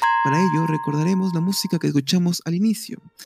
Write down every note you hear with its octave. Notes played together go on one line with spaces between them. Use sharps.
A#5 C6 G#6